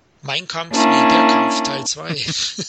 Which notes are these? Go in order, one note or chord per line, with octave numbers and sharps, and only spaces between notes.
A#3 C#4 D4 E4